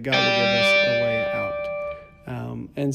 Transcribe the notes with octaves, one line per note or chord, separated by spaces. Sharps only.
D5 G5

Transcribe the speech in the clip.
God will give us a way out. Um, and